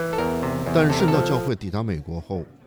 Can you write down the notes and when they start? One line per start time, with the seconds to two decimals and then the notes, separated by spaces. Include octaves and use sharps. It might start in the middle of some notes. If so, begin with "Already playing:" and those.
Already playing: E3
0.13 A4
0.18 E2 A#4
0.42 C3
0.66 E2
0.90 C3 A4
1.00 A#4
1.08 A4
1.14 F3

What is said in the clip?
但圣道教会抵达美国后，